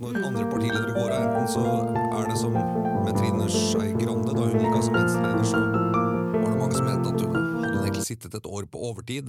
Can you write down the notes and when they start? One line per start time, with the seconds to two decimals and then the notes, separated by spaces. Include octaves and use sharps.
0.15 G3 G6
0.35 A#3
0.55 A2
0.70 G6
0.75 A2 F6
0.95 G3 D5
1.08 E5
1.16 A#3
1.23 F5
1.35 A3 G5
1.55 A#2
1.65 F5
1.75 A3
1.94 A#2 A5
2.16 A3
2.25 A5
2.35 A#2
2.55 F3 G5
2.75 A3
2.85 G5
2.95 G2
3.15 G2
3.34 F3
3.54 A3
3.75 A3
3.95 A#2
4.15 A3
4.35 A#2
4.54 A3
4.64 A#5
4.74 A#2
4.94 F3 F6
5.14 A#3
5.24 F6
5.34 A2
5.54 A2 F6
5.74 F3 E6
5.94 A#3 D6
6.14 F3
6.34 A3
6.55 C3
6.75 C3 E6
6.94 F3
7.15 A3
7.35 E3 F6
7.53 A#3
7.63 G6
7.74 G2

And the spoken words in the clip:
Når andre partiledere går av, enten så er det som med Trine Skei Grande, da hun gikk av som venstreleder, så var det mange som mente at hun, hadde hun egentlig sittet et år på overtid.